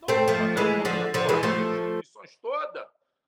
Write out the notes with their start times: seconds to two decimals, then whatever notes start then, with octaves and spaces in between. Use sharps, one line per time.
0.08 A3 C4
0.28 F3 A3
0.57 E3 G#3
0.85 D3 F3
1.14 D3 F3
1.29 E3 G#3
1.43 F3 A3